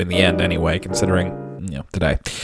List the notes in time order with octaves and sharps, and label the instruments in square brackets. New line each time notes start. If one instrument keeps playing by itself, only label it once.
[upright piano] E3 F#3 G3 B3 D4 D#4
C#3 G3 D4 F4 G#4 A#4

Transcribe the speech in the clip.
in the end anyway, considering you know, today.